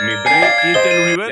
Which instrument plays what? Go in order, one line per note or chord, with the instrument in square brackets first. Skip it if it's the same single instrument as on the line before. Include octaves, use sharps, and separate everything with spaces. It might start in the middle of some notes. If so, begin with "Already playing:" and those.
Already playing: [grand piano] A#4 D5 [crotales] G#6
[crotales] G7
[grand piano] G#5 [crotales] C7
[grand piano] G5
[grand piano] D5 F5 [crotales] G#6
[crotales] G#6
[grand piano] C5 D#5 [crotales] G7
[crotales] D#7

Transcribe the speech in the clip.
Mi break- Y, y Le Teleuniverso.